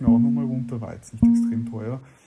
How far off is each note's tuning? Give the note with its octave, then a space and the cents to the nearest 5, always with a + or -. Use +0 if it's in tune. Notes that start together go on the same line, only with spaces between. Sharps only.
A#3 +15
A#3 +5